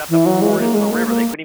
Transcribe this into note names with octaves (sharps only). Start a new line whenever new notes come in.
E3
F#3
G#3
A#3
G#3
A#3
A#3